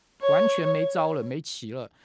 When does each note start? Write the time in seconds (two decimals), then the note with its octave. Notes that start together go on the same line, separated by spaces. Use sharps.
0.22 C#5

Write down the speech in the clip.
完全没招了，没棋了。